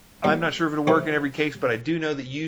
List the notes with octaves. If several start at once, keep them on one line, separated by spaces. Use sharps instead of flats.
A#2 G3 A#3
C3 E3 A3 C4 E4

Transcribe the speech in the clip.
I'm not sure if it'll work in every case, but I do know that you